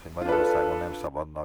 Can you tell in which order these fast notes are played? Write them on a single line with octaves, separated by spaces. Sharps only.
F4 D4 B4 A4